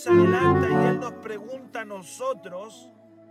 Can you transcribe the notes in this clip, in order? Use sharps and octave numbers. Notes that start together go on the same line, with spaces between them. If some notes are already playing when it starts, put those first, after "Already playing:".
G#2 F3 A3 C#4 F4
F#4
F#2 D3 G3 C4 F4
F#4
D3 F#3 A#3 D4